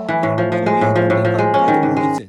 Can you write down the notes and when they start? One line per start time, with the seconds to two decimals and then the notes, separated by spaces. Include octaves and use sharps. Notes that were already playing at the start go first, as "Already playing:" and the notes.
Already playing: A3
0.09 E3
0.23 A2
0.38 F3
0.52 F3
0.66 G#3
0.81 A2
0.96 F3
1.10 A2
1.25 F3
1.38 G#3
1.54 C#4
1.68 D#3
1.83 G#2
1.97 G#3